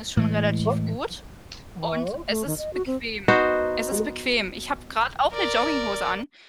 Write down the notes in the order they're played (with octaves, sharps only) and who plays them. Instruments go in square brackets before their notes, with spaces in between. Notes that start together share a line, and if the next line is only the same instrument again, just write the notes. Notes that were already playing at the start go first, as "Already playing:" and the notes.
[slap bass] A2 E3 G#3
[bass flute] A3
D#3
D#5
F#4
C4
[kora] B3 D#4 F#4 C5
[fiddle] A#4 D5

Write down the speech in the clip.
ist schon relativ Oh. gut und Ja. es ist bequem. Es ist bequem. Ich habe gerade auch eine Jogginghose an